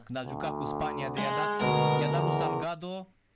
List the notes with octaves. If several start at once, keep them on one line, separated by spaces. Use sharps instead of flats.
D2
G#3
D2 B2 A#4 A#5
E2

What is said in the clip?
Când a jucat cu Spania, de i-a dat, i-a dat lui Salgado,